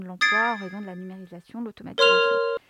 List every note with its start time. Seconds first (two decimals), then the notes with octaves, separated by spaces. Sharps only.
0.21 D#6 G#6 A6 C7 D7
1.98 A#4 C#5 C6 F6 F7